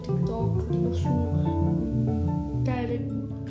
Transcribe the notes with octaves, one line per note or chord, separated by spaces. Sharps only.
C#3 F3 G4
A#1 G4
A2 E3 G4
D#2 F#4
D3 F3 F4
F2
C#3 F3
F2
D3 F3
F2 E4
D3 F3
C2
B2
F2
D3 F3
C#2
B2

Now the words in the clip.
TikTok, uno su... Um, Telegram,